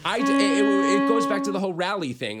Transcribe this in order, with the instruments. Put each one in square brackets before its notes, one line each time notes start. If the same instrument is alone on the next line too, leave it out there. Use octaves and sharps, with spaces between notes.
[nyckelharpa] C#4